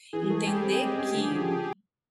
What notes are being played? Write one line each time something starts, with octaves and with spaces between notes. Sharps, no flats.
E3 G#4
A3
G3 G4
C4
G#3
C#4
D3
F3
C#3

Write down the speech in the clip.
entender que